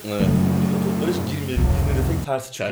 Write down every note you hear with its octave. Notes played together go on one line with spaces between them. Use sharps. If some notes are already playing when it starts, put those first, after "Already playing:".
F#2 C#3 F#3 A3
C2 F2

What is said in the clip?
evet. Biz o toplara hiç girmeyelim. Biz ne desek tersi çıkıyor.